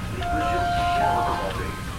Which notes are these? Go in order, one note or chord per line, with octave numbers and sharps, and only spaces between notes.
F5
C5 C#5 E6
D#5 G#5 A5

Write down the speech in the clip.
les mesures d'hygiène recommandées.